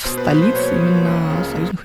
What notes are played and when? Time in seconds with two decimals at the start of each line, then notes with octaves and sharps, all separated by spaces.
0.05 B2 C5
0.17 B4
0.29 A#3 C5
0.34 F#3
0.42 C5
0.55 B2 C#5
0.81 F#3 A#3
1.05 C#2
1.30 C#3 F3 A#3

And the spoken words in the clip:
столиц именно союзных